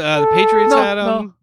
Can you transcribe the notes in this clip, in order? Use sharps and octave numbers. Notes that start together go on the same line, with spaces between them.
A4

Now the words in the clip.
uh, the Patriots No, had him. no,